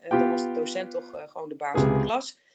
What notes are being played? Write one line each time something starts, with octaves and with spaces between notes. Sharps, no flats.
B3 F4 G4 G5
C#2 C3 G#4 B4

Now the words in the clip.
uh, dan was de docent toch gewoon de baas in de klas.